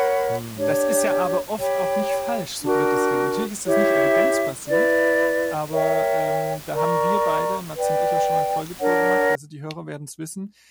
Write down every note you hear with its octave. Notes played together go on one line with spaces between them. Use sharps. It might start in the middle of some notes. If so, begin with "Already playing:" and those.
Already playing: A#4 C#5 F#5 B5
D4 G4 C#5
G4 C#5 G5 B5
D4 F#4 A#4
E4 G4 C#5 E5
E4 B4 D5
A#4 C#5 E5 G5
A#4 D5 A#5 C#6
B4 D5 G5
D4 A#4 C#5 F#5